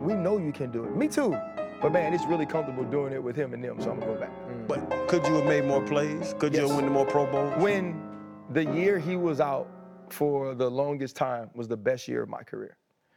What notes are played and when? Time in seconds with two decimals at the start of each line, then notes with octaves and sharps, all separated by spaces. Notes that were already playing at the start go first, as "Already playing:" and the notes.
Already playing: F#2 E3 G#3
0.10 E5
0.83 D#2 C#3 G#3
1.32 E5
1.57 D#5
1.81 E2 C3 D#3 G#3 G#5
1.94 G#5
2.05 G#5
2.18 A5
2.30 G#5
2.54 E5
2.79 A2 F#3 A3
3.77 C#2 C3 F#3 A3
4.01 C#5
4.74 E2 C3 D#3
4.91 C5
5.08 C#5
5.24 C5
5.34 C#5
5.47 C5
5.73 G#2 D#3 G#3
6.21 C#5
6.70 D#2 C#3 E3 A4
6.82 C5
6.94 G#4
7.08 C5
7.19 C#5
7.36 D#5
7.51 E5
7.68 G#2 D#3 A3
8.65 C2 C3 F#3 A3 D#5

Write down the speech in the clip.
We know you can do it. Me too. But man, it's really comfortable doing it with him and them, so I'm gonna go back. Mm. But could you have made more plays? Could you have won the more Pro Bowls? When the year he was out for the longest time was the best year of my career.